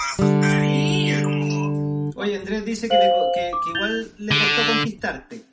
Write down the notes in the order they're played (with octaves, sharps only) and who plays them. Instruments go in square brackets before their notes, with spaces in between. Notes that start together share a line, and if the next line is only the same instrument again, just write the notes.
[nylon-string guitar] D3 G3
[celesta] C5 F5 F#7
D6
E4 G6 A6 F7 G7
[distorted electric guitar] D3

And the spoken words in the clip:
a soltar y, a como... Oye, Andrés dice que, le, que, que, igual le costó conquistarte.